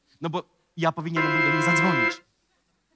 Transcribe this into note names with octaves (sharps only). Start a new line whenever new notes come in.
E4 F4 C5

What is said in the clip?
No bo ja powinienem był do niej zadzwonić.